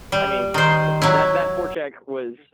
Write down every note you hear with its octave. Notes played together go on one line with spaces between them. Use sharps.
G3
D#3 C5
F#3 E4